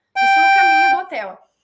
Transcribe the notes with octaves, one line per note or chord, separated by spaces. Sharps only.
G5